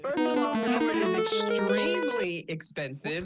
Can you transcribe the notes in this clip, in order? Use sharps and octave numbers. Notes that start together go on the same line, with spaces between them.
B3 D#4
D4
A3 A#3
B3
D#4
A3 E4
F#4
A4
G#3 A4
A#4
B4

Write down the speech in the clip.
First of all, Howard is extremely expensive.